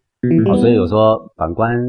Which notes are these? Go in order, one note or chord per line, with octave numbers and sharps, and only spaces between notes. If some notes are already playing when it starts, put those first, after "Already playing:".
B2
E3
A2
G3
B3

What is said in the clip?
哦，所以我说反观